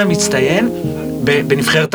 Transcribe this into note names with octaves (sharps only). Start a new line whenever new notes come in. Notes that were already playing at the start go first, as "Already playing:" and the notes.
Already playing: G#3 G#4
F2
G#4
F3 D#4
G#4
D#2 D#3
C4
C3 A#3
D#3
A#3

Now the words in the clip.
המצטיין בנבחרת